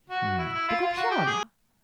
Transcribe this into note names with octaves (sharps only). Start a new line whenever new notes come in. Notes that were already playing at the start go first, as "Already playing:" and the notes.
F#4
E4
E4
F4
F4
F#4
G4
G#4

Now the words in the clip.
嗯，不够漂亮，